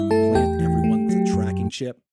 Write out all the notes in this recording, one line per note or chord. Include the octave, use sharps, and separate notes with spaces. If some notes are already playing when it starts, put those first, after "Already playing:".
Already playing: G2 E4 E5
A3 A4 A5
E2 G4 G5
E3
A3
F#3
F#2